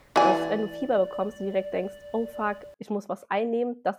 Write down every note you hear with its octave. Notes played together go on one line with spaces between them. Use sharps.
E3 D5 G#5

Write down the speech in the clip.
dass wenn du Fieber bekommst, du direkt denkst, oh fuck, ich muss was einnehmen, dass